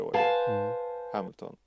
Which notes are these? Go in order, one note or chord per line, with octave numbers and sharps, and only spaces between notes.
B4 C5 F5 G#5 A5